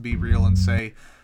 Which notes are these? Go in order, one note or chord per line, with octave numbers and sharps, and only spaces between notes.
F2
F#2